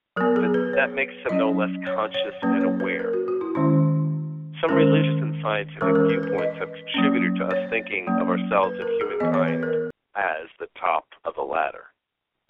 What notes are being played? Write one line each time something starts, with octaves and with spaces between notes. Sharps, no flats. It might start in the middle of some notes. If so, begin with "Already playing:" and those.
F#3 B3 A#4
G#4
B4
C#5
F#3 C#4 D#5
C#5
C#5
F#3 A#3 C#4 B4
C#5
B4
A#4
F#4
F#4
E4
D#3 G#3 C#4 E4
D#3 G#3 C#4 A#4
E3 G#3 C#4 A#4
A#4
B4
B4
D#5
F#3 A#3 C#4
C#5
F#3 A#3 C#4
B4
A#4
G#4
E3 B3 D#5
C#5
B4
A#4